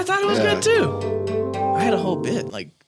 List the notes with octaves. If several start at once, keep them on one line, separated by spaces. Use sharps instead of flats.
G#3 C4
G2
G#3
D3
A#3
G2
G3 A3
G3
A3
C4
G3
C4
A3 A#3
D#3
C3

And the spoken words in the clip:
I thought it was Yeah. good too. I had a whole bit, like